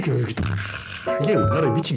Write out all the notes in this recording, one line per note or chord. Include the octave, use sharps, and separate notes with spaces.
F#4 C#5 E5 C6
G#4 E5
C#5 E6
C#5 D6
E4 G4 G#5